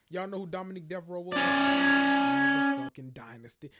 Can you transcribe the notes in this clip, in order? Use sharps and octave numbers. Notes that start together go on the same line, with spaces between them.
C#4 D5